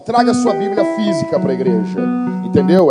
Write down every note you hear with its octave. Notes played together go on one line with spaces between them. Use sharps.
B3
G4
E4
E4
F#3
F#3
B3
F#3
F#3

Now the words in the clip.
Traga a sua Bíblia física para a igreja. Entendeu?